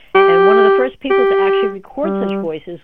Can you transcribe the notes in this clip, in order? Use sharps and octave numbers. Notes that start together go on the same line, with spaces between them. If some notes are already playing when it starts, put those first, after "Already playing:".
G4
G4
G3